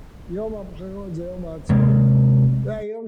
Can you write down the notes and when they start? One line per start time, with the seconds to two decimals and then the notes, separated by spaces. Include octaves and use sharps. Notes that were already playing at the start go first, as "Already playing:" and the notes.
1.69 C3 G#3 A#3